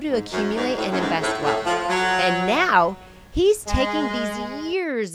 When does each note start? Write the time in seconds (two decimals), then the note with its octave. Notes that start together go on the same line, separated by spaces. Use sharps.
0.10 G#2
0.33 F#2
0.56 G#2
0.78 A2
0.91 F#2
1.00 G#2
1.22 A2
1.44 A2
1.66 F3
1.89 F#3
3.67 G#3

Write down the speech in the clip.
to accumulate and invest wealth. And now, He's taking these years